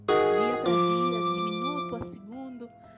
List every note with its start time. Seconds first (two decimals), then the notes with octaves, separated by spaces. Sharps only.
0.09 D#3 F#4 G#4
0.66 F3 D6